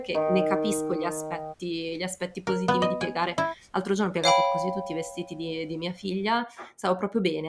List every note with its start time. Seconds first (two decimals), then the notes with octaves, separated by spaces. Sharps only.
0.15 D#3
2.47 A#4
2.68 B3
2.82 D#5
3.01 G#5
3.38 E4
4.24 C#5 F5 G5 B5